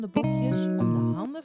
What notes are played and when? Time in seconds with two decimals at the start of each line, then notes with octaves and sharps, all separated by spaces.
0.17 D4
0.23 C2 D#4
0.52 F#3
0.80 A#2